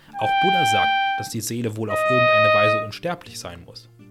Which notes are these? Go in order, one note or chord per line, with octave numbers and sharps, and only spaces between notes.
G5
D#5